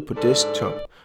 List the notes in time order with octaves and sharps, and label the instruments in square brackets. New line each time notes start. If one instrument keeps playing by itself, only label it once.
[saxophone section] G#2 D3 A4 [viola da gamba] D5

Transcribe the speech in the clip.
på desktop